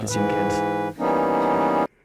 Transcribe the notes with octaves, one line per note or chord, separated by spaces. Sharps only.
G#2 E3 B4
E3 G3 A#3 B3 C#4 D#4